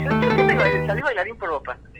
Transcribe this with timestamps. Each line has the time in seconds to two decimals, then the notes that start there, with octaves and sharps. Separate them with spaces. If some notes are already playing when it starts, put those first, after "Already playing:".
Already playing: D#2
0.11 A3 A4
0.22 B4
0.30 D#2 A4
0.38 G4
0.51 D#2
0.60 C5
0.65 B4
0.72 D#2